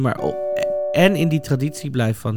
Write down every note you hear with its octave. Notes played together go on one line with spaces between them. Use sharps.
F#4 D5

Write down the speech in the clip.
Maar op, en in die traditie blijft van...